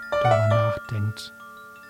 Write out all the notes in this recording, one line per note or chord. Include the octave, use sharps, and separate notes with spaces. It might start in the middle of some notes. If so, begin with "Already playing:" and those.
D5
F#5
E5
D5